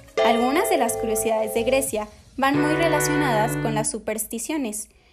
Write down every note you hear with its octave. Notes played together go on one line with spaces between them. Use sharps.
A4 C5 E5 G5
D3 D4 D#4 F#4 B4